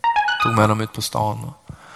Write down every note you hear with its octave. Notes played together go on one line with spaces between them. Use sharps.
A#5
G#5
F#6
D#6